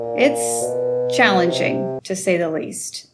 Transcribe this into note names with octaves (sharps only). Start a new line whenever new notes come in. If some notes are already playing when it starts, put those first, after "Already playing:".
Already playing: A#2
B2
C3